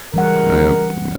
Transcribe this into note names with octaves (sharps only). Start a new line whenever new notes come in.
C#3 E3 G3 G#3 A#4 F#5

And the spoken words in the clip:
э,